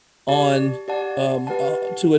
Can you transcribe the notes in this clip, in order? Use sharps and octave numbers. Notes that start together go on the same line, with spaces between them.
G4 D5 A5
G4 D5 F#5 A5
G4 B4 F#5 A5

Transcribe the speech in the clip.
on um, uh, to a